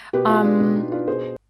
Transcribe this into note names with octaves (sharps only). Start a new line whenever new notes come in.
B2 G4 B4
F4 G#4
D4
B2 D4
D#4
D4 F4
B2 G#4 C5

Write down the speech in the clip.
ähm,